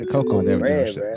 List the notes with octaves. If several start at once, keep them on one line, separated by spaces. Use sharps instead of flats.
F#4
B3 A4
G4
D4 A4
B3 B4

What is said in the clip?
Yeah, Coco never bread, shit.